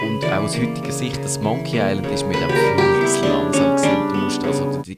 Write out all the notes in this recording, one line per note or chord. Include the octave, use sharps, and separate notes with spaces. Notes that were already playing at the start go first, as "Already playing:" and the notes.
Already playing: C#3 B4
E3 D5
A#3
C#3
C#3
E3
A#3
C#3
C#3 B4
G4
A#4
G3
G4
B3
E4
C#3 D4
C#3 C#4
G3 D4
B3
C#3